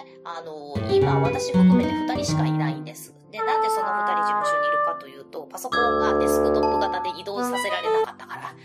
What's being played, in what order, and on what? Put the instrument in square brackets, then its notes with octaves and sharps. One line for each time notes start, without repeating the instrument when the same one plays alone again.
[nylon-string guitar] A2
G4
C#3
B4
F#3
B3
D#4
D5
D#3
[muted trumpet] A4
G#3
D5
[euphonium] D2 [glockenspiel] D6 E6 G#6
[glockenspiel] A5
[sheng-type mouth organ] B3
B5
D#5
A4